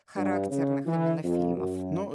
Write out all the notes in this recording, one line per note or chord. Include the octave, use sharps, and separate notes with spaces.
G2
C#3
E3
F2
F#2